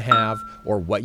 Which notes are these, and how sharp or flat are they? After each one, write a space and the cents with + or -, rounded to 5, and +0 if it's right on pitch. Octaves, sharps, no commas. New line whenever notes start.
E6 +45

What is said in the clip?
have or what